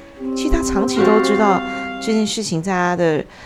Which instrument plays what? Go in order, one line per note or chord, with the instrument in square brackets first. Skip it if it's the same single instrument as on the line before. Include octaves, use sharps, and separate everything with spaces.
[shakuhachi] C4 [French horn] G4
[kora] G3 F#4 A#4 [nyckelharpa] F5